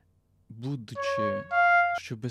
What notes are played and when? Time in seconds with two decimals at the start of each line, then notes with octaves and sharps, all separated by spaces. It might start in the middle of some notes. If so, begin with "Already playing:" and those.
0.97 C#5
1.52 F5